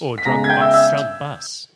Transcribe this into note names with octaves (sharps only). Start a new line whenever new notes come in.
B6
C#3 G#3 B3 A#5 A#6
G#6
G5 G6
E5 E6
E5 E6